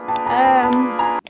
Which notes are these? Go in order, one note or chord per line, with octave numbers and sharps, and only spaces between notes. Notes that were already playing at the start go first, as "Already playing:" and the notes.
Already playing: A#3 D4 F4 G#4 B4
G5 A5
G#5 A#5
A5 B5
A5 B5
G#5 A#5